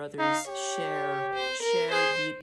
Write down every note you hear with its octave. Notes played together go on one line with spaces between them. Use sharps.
D#4 F5
G4 C#5
C5
A#4
G#4 C5